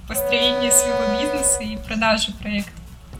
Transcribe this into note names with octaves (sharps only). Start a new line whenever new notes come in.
B3 C#5